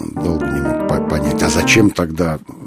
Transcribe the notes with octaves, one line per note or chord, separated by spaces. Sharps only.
D#2 D4
F4
D#2
D#4
G3
D#2 A3
G3
D#3 A3
A#3
C2 C4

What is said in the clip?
долго не мог понять, а зачем тогда